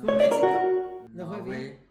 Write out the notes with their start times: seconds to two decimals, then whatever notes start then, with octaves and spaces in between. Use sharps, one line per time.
0.08 C#5
0.20 D5
0.31 A#4
0.43 F#4